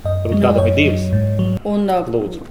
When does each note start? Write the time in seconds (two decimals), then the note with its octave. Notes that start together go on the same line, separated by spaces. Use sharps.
0.05 F#2 D#5
0.32 F#3
0.58 F#2 C#5
0.85 F#3
1.13 G#2
1.39 F#3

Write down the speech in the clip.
Varbūt No. kādam ir divas. Un uh, Lūdzu.